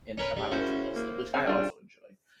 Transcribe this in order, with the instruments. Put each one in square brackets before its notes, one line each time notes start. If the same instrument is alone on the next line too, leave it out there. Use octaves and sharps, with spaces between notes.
[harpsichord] C#4 A#4 B4
[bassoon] C#3 [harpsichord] G3
[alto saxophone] C#4 [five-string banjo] E4 F#4 A#4 [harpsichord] C5
[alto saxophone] A#3
[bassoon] C#3 [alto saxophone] C4 [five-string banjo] F#5 G#5 A#5
[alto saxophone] G3 [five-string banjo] D4 F4